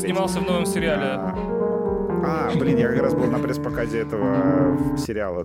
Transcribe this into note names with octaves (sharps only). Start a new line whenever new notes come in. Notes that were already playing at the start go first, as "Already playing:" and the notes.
Already playing: F3 G3
F3
F#3
G3
A3
G3
F#3
G#3
A#3
G#3
G#3
G3
G3
F3
E3
A#3
B3
A#3
A3
E3
D3
D3
C3
C#3
D3
C#3
C#3